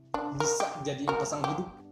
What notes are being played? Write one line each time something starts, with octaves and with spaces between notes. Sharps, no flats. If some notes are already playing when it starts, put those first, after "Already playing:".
D4
A#4
G4
F#4 A#4
G4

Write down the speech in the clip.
bisa jadiin pasangan hidup